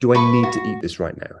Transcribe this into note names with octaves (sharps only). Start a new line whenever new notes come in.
B4 B5 C#6
F#4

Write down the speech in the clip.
Do I need to eat this right now?